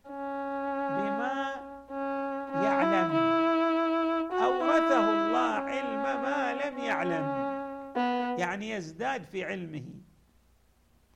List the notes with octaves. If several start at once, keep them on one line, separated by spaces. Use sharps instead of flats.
C#4
C#4
C#4
E4
E4
F#4
E4
C#4
C#4
B3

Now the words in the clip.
بما يعلم أورثه الله علم ما لم يعلم. يعني يزداد في علمه.